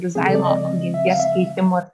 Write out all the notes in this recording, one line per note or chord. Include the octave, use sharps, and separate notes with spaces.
C#3 F3 G#3 C4 G#4
A4
D5
D#5
E5
F5
E5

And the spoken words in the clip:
dizaino, ginties keitimo ir